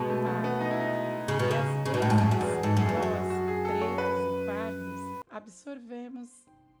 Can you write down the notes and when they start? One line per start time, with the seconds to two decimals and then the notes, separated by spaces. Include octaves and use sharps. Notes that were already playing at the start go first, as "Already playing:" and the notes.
Already playing: B2 G#3
0.10 A3
0.26 A3
0.44 B3
0.60 D#4
0.71 E4
0.80 D#4
1.28 C#3
1.39 B2
1.51 C#3
1.85 C#3
1.94 B2 F#4
2.02 A2
2.10 G#2 E4
2.18 F#2
2.24 G#4
2.29 F#2 F#4
2.41 E2
2.46 G#4
2.63 G#2 A4
2.77 F#2 G#4
2.89 E2
2.97 F#4
3.03 F#2
3.14 F#4
3.30 F#4
3.48 G#4
3.65 A4
3.82 C#5
3.98 B4